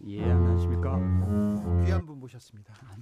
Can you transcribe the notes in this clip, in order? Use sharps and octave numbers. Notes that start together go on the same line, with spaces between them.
F2
F#2
G#2
F2